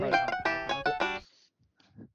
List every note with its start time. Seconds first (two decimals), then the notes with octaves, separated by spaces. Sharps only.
0.11 E3 F5 G5
0.28 F5 F#5
0.45 E3 G4 A5
0.69 C#5 G#5
0.86 A4 F#5
1.00 G3 D4 F#4